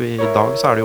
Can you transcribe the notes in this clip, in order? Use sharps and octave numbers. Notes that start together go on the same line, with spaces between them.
E4 A#4 C#5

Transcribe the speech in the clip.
I dag så er det